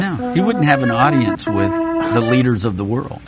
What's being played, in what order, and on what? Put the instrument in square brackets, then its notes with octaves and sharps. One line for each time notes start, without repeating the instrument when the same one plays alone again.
[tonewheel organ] B3
C#5
E4
E4
D5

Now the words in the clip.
No, he wouldn't have an audience with the leaders of the world.